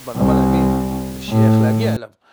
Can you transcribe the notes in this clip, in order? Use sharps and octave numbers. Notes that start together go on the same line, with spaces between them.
C2
A2